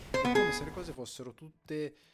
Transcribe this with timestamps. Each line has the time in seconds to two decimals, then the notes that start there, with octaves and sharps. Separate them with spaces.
0.14 C5
0.25 B3
0.35 G#4